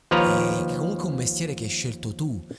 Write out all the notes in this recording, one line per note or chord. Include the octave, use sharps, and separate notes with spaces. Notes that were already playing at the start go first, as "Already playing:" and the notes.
D#2 F3 B4 C#5 A#5